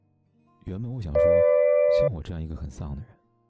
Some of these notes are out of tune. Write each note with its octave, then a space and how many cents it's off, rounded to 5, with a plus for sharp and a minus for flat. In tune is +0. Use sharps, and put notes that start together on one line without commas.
B4 +35 D5 +0